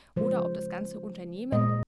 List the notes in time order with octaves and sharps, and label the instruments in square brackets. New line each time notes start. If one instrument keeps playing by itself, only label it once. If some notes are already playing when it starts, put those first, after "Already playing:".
[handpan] C#3 F3 G#3 C5
A#2 G#3 D#5